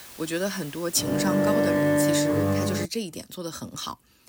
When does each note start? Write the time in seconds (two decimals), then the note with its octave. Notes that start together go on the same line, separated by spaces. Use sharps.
1.00 G1 F#2 D3
2.27 G2 G#3